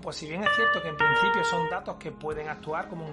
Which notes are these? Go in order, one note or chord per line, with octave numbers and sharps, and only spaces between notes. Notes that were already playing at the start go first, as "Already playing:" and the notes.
D5
A#4